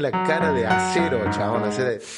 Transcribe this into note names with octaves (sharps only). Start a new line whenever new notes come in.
F#3
F#2
F#3 F#5
F#2
G#2
G#3